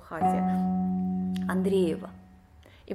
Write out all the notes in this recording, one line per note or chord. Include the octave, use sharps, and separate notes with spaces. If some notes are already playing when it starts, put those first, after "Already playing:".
F#2 F#3 F#5